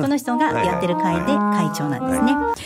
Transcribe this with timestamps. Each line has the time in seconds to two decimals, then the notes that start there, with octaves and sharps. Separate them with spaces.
0.24 D#4
0.47 A#4
0.66 F3
0.89 D#4
1.09 F4
1.21 G#3
1.66 E3
1.99 C4
2.15 D4
2.41 A#4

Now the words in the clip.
この人がやってる会で会長なんですね。